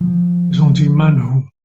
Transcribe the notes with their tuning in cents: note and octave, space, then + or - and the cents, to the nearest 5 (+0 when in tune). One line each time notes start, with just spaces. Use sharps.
F3 +5